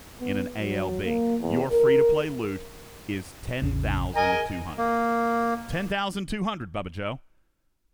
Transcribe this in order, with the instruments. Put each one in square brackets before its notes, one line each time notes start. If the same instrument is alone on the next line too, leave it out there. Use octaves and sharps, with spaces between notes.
[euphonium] B3
F#3
A#3
E2
A#4
[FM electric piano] A1 E2 C#3
[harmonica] A#4 D#5 G#5 [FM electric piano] A#5
[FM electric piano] G#4
[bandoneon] A#3